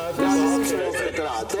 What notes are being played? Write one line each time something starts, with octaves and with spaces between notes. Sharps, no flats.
C#4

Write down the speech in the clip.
Nein, das ist viel Draht.